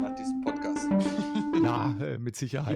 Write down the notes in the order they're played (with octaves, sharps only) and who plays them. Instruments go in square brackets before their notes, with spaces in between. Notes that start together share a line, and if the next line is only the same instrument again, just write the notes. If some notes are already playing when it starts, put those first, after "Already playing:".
Already playing: [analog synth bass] C4
D4
D4
G3
D4
E4
D4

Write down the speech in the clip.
nach diesem Podcast. Ja, äh, mit Sicherheit.